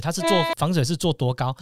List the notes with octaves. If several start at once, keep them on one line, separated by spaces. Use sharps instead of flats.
E4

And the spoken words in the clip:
它是做防水是做多高？